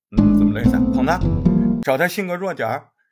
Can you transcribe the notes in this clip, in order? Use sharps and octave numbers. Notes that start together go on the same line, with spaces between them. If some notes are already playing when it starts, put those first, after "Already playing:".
G#1 A2 G#3 D4
B1 A3 B3 C4
F#1 E2 E3
E3 F3 G3 A#3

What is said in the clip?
嗯，怎么累死？捧他，找他性格弱点儿。